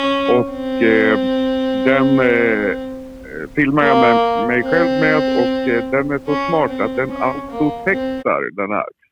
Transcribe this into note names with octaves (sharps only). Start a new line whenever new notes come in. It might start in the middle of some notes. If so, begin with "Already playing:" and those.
Already playing: C#4
C4
A#3
C4
C#4
C4
C#4
A#3
C4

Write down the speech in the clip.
Och eh, den eh, eh, filmar jag med mig själv med och eh, den är så smart att den autotextar den här.